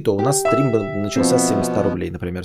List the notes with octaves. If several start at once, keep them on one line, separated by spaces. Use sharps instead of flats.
G4
E5 E6
B2 F3 B3 C4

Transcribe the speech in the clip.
то у нас стрим бы начался с 700 рублей, например,